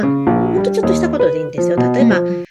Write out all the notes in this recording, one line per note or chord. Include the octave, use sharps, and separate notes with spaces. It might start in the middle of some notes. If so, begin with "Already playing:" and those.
C#3
A#1
G3
D#2
B4
F3
B2
F3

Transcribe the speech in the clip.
ほんとちょっとしたことでいいんですよ。例えば、うん